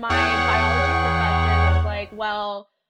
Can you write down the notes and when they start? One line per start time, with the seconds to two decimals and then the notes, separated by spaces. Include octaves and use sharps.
0.10 E2 G#4 C#5 F#5 G5 C#6